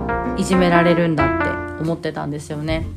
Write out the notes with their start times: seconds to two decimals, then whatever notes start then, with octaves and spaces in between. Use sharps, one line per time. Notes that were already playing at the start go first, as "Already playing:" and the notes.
Already playing: A#1 A#2 G3
0.09 A#3
0.53 C4
0.75 E4
1.19 E4
1.40 D4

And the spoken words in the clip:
いじめられるんだって思ってたんですよね。